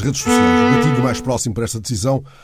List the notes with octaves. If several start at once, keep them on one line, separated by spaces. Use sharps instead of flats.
B3 A4